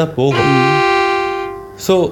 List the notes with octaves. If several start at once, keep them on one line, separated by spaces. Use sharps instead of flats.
F4 G4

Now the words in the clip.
தான் போகும். ஸோ